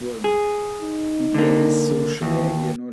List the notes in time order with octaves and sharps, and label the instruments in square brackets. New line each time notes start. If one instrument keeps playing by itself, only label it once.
[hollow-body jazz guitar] G#4
[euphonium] D#4
[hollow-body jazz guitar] D3 A#3
[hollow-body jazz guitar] D#2 [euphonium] E3